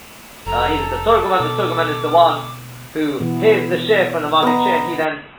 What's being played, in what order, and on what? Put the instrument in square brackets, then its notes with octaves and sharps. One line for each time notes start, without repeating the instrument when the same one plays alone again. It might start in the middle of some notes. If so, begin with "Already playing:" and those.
[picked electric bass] F1 [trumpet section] A4 [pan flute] A#5
[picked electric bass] B2 [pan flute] D6
[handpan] B2 E3 B3
[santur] B3 D#5 A#5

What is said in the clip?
uh, he was the turguman, the turguman is the one who hears the shir from the Maggid and he then